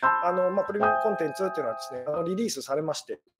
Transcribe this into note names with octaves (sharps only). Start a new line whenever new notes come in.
A5 B5 C6 E6 G6
C5 E5 G5 G#5 D#6 G6
D#6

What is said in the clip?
あのまあ、プレミアムコンテンツっていうのはですね、あのリリースされまして、